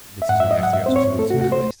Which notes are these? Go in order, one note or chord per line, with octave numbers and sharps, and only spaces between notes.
E5
G#2 F#5
G#2 E5
D#5
F#3 F#5
G#2 E5
C4 C5
C#5
G#2
A3 A4
F#4
C3
F#4
A3 C5